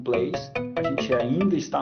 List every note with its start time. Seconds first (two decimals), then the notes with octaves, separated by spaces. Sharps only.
0.14 F#2
0.34 C#3
0.56 B3 F#5
0.77 E3
0.85 E5
0.98 D2
1.12 D5
1.20 C#3
1.41 D4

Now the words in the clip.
place. A gente ainda está